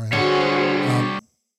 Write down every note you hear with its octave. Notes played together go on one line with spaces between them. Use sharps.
D3 G3 F#4 G#4 C5 C#5